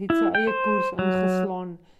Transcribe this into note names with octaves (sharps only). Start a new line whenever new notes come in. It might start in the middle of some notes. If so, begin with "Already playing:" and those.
E4
G5
C5
F#3